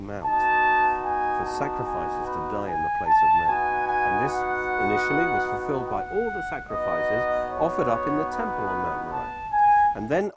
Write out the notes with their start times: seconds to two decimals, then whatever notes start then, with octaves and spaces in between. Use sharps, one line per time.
0.24 B3 D#4 F#4 A5
1.06 G#5
1.45 A5
1.85 G#5
2.26 B4
2.67 G#5
3.07 A5
3.47 B3 D#4 F#4 G#5
3.88 G#5
4.27 F#5
5.89 F#5
6.69 B3 D#4 F#4 D#5
7.51 C#5
8.31 B4
9.13 A5
9.53 G#5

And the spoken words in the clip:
mount for sacrifices to die in the place of men. And this initially was fulfilled by all the sacrifices offered up in the temple on Mount Moriah. And then